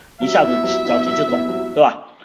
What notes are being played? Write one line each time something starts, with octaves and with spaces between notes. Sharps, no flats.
F#3 E5
B3 E4
F#3
B3 E4
F#3
B3 E4
F#3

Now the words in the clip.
一下子着急就走了，对吧？